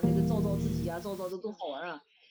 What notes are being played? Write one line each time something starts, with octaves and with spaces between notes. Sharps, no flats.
D#1 E3 G3 A#3